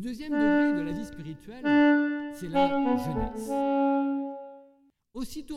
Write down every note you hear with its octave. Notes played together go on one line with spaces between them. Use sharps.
D4
D4
C#4
B3
A3
C#4